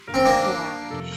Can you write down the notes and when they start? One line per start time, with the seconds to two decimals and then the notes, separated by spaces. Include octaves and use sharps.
0.14 C4
0.25 A#3 D4